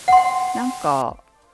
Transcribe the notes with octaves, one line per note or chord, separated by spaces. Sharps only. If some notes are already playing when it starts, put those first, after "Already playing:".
F#5 G5 C6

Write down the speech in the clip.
なんか